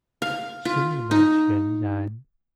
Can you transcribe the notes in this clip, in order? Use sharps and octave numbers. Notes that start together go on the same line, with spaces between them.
F5
F4
D#4